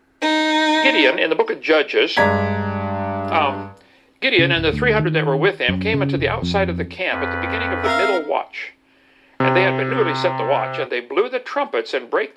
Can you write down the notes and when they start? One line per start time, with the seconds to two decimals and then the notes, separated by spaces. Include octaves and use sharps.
0.21 D#4
2.17 G2 G#3 D5 A#5 G#6 B6
4.39 C#3
4.56 D1
4.72 D2
4.99 D#3
5.68 F#2
5.94 C#3
6.17 E1
6.42 F2
7.11 F2 C4 B4
7.84 A#4 E5 F5
9.40 C3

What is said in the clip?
Gideon in the book of Judges, um, Gideon and the 300 that were with him came into the outside of the camp at the beginning of the middle watch. And they had but newly set the watch, and they blew the trumpets and brake